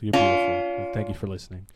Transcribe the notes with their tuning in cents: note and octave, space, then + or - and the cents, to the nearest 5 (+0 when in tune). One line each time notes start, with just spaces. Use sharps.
C#4 +45 F4 +0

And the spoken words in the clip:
You're beautiful. Thank you for listening.